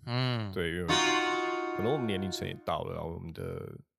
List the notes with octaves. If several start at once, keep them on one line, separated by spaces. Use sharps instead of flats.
D#4 F4 F#4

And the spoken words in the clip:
嗯，对，因为可能我们年龄层也到了，然后我们的